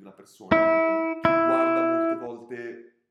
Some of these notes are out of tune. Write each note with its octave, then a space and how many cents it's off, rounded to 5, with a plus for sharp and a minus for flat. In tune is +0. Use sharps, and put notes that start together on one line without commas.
E4 -20
E4 +5